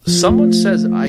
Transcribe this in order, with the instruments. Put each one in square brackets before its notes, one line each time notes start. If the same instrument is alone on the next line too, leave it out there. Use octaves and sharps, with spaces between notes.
[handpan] F3
A3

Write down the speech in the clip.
someone says I